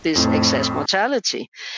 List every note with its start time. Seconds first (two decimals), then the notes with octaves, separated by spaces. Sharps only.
0.15 F2 A2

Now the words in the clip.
this excess mortality.